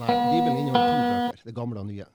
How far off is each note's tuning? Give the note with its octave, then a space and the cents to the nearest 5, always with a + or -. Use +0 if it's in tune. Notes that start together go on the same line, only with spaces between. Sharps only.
B3 -40
B3 -35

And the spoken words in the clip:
Nei, Bibelen inneholder to bøker, det gamle og nye.